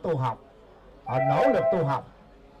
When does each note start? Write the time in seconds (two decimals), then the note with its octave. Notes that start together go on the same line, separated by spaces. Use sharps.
1.08 G5
1.16 E5
1.25 G5
1.34 C5
1.43 E5